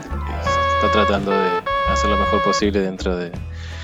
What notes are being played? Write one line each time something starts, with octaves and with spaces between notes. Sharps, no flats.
C#5
A4
C#5